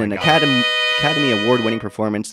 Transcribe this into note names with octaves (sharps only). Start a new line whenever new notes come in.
B4 D#5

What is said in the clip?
an God. Academy, Award winning performance,